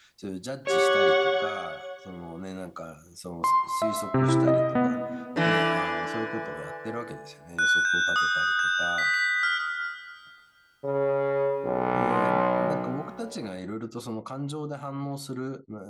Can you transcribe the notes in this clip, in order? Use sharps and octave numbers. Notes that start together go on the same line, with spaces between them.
G4 C#5 F#5 C#6
C6
E5
C3
E4
D#5
B3
D3 E3
F#6
G6
D#6
G6
B6
B6
F6
C#3
B1